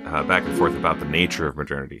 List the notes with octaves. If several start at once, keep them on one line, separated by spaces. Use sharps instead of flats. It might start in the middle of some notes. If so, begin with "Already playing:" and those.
Already playing: A3 C#4
G#3 B3
F#3 A3
C#3 F3
F4
C#3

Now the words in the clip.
uh, back and forth about the nature of modernity.